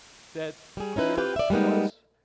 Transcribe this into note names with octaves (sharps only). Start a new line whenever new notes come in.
G3 G#4
C#4 D#4 E4 B4
C4 F4 G4 B4 G5
D5 E5
G3 G#3 A#3 B3 D#4